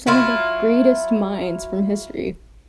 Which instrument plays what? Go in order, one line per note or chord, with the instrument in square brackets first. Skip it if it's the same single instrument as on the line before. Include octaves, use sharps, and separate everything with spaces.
[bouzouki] F#3 E4 F4